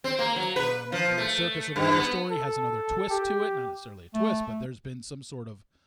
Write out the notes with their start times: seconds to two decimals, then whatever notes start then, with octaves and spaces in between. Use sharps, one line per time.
0.04 C4
0.19 A#3
0.36 F#3
0.56 B4
0.92 F3
1.18 A3
1.76 G2
1.97 B3
2.30 A4
3.10 G4
4.14 A3